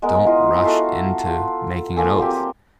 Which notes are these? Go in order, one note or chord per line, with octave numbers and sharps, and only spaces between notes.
G#3 B3 A#4
E4 F4 D#5
F#4 A4 E5 F5
F4
F3 A#3 A4 G#5
F#3 A#3 C4 G4